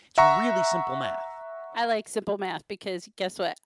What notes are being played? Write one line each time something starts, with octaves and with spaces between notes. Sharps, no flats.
E5 F#5 A#5 C#6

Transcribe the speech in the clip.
It's really simple math. I like simple math because guess what?